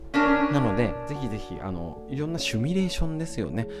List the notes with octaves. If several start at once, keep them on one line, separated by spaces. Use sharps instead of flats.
C#4 D4 A#4